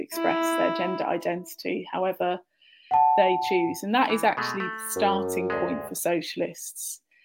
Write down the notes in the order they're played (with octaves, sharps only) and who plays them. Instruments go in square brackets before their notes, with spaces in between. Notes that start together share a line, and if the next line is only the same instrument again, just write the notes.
[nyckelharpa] E4
[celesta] F#5 A5
[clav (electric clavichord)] E3
B2 G#3 A3
A3
[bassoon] F#2
[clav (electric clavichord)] D2 G#3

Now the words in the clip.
express their gender identity however they choose. And that is actually the starting point for socialists.